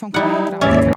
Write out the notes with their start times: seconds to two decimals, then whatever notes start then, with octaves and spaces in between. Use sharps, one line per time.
0.14 G3 D#4 E4 F#5
0.61 D#2 G#2 E3 C#4 D5 E5